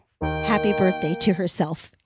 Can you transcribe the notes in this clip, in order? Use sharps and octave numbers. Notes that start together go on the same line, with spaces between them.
D#2 D#3 A#3 G5